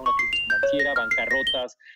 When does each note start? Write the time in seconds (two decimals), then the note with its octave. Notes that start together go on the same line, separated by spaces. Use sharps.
0.06 C#6
0.19 C7
0.33 F7
0.50 G6
0.63 C#5
0.80 A#6
0.96 F6
1.11 C7
1.31 A#6
1.47 G7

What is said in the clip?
a una crisis financiera, bancarrotas,